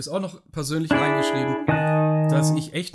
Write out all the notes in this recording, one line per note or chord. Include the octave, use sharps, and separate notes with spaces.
D4 E4 G#4 D5 B5
D#3 D#5 G#5 A5 F#6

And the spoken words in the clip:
ich es auch noch persönlich reingeschrieben, dass ich echt